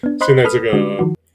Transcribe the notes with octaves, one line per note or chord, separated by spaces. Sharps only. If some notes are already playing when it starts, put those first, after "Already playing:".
B3 D4
C5 D#5 B5 C6 F#6
A4 B4 B5 D#6 F6
D3 G#3 C#4 D4 F#4
D#3 F3 F#4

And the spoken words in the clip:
现在这个